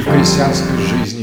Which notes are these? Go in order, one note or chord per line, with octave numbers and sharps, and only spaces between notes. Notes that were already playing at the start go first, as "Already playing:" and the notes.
F2 D3 G3 C4 F4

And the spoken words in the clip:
в крестьянской жизни,